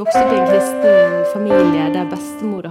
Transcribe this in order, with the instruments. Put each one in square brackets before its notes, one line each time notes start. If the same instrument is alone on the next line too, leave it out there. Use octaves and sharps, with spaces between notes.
[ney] E5
[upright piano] C4 [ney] F#5
[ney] D5
D5
[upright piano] D4 [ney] C5